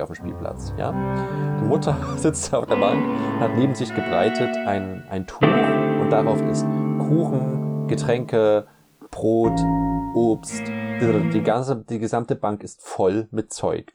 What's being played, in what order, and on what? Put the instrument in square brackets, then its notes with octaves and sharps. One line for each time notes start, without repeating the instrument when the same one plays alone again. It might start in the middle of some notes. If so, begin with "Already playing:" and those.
[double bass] F2
C2 G2
C3 G3
D3 G3
E2 C#3
[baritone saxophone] C#2 [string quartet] A#3 B3 B4
[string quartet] A2
[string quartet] A#3 E5 [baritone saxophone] F#4
[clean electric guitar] D3 D#3 A3 C4 E4 G4
[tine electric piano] G#1 E3 C#4 F5 A#5
[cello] A2 A#3
[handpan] E3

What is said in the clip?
auf dem Spielplatz. Ja, die Mutter sitzt auf der Bank und hat neben sich gebreitet ein ein Tuch und darauf ist Kuchen, Getränke, Brot, Obst, die ganze, die gesamte Bank ist voll mit Zeug.